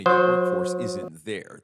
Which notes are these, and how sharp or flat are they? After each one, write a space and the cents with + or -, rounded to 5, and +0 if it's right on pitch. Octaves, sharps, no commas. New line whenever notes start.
F#3 -40 C5 -5